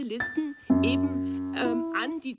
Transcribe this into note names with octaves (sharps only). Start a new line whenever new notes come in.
A6
F#2
E4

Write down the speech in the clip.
Listen eben ähm, an die